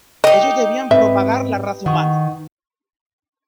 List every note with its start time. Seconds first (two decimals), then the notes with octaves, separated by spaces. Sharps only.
0.24 D#4 G4 D#5
0.91 G#2 C4 B4 E5
1.86 D#3 F#5 C#6